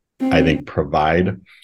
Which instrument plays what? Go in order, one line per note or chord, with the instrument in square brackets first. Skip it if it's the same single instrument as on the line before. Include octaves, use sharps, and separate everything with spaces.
[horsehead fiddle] C4